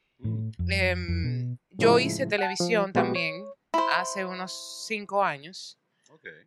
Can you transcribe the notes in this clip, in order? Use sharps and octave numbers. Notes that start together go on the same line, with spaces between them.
A2
F2
F2
B2
A2 C#3 F3 G#3 E4
F#5 A5
F3
A#2 G#3 B3 F#4 G4
C#5
E4 C5